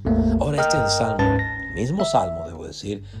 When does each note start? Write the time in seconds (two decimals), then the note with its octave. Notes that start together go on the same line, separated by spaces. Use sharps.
0.05 A1 E2 A3 A#3
0.57 A#4 D#5 G5 A#5 F6
1.19 D2 G#2 C#4 B4 A5 A6
1.39 A#6
2.00 E5